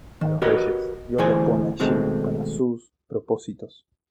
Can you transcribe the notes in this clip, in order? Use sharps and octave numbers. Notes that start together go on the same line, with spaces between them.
D#3
F#4 G4 A#4 B4 C#5 D#5
D2 A2 E3 G#4 C5 G#5
B2 D#3 G#3 A3 C4